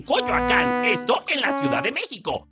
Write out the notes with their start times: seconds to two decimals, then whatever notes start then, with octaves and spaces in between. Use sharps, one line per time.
0.17 B3
1.46 C#4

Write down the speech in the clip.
Coyoacán. Esto en la Ciudad de México.